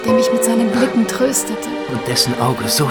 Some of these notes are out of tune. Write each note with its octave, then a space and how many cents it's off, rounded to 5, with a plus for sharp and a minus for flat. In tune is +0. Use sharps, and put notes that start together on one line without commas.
C5 -35